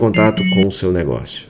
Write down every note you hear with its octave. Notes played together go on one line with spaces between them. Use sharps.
F3
F#3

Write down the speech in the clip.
contato com o seu negócio.